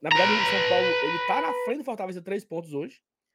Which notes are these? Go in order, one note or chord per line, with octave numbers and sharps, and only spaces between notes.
B4 A#5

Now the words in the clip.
Na verdade, o São Paulo, ele tá na frente do Fortaleza três pontos hoje.